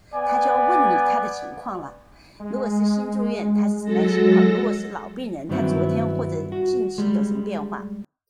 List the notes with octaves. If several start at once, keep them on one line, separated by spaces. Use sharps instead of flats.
B3 D5 G#5
G#3
F#3 A4 A#6
G2 D#3 F#3 B3 C4 E4
F#4
G3 G#3